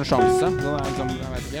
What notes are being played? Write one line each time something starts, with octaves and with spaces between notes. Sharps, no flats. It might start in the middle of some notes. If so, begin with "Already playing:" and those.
F#4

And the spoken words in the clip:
en sjanse. Så det er liksom, jeg vet ikke